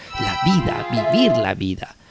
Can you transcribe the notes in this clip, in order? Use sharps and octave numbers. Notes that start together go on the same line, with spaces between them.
G5 B5 E6
F4 G#4
E5